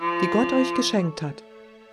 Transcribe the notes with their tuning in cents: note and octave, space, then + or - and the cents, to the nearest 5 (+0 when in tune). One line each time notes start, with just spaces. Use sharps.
F3 -25